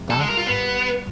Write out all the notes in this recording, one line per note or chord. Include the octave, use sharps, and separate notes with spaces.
A4
G#3
A#4
F4
B3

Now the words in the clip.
tá? A